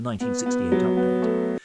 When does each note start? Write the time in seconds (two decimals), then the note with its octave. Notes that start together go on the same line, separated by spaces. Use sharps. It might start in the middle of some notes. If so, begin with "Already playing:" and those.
0.20 B3
0.46 B3
0.72 F#3
0.97 B3
1.22 A3